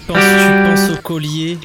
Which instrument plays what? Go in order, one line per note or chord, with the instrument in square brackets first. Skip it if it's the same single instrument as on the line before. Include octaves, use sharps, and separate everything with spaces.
[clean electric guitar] G3 F#4 G4